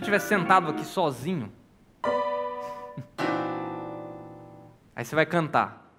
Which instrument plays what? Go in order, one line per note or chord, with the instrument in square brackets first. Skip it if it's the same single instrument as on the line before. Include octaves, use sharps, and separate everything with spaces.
[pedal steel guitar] C#4 F4
E3 E4 G4 D5 F#6
A3 B3 E4 F4 C5
G3 C4 G4 C#5
G#3 A3 D#4 F4 F#4
[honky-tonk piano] B3 D5 B5
[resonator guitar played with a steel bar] A#2 E3 C4 D4 D#4 F#4